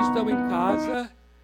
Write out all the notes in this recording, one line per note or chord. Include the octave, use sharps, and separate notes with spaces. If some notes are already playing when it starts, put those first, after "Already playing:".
Already playing: B3 D#4 A#5 C#6
B3
D#4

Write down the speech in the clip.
estão em casa.